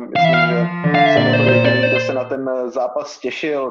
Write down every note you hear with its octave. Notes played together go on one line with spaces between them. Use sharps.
E3 F5
E5
F5
F3
D3
F5
E5
A#2 D5
C5
C5
D5
C5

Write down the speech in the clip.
Myslím, že jsem nebyl jediný, kdo se na ten zápas těšil.